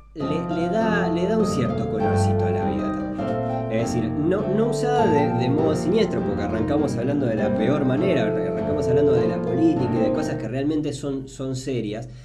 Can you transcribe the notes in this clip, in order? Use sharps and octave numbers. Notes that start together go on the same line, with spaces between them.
C3 F3 C4 D#5
F5
F2 C3 F3 A3 D#5
F2 D3 G3 A#3 D#5
D#5
F5
G2 F3 A3 G5
G5
C3 D#3 G3 C4
D#5
D5
A#2 A3 C4 F5
G5
F2 C3 D#3 A#3
D3 A3 C4
A#2 F3 A#3 A5
G5
A#4
F2 C3 F3 A#3 G4
F4
F2 D#3 A#3 G4
F4
F4
D#4
A#2 G3 A#3
C3 G3 A#3 C4
D4
D#4
C3 F3 A3 C4
F2 D3 A3 C4
D#4
A2 F3 A#3 F4
F4
C3 D#3 G3 A#3 D4
C4
D#4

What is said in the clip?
le, le da, le da un cierto colorcito a la vida también. Es decir, no, no usada de, de modo siniestro, porque arrancamos hablando de la peor manera, arrancamos hablando de la política y de cosas que realmente son, son serias.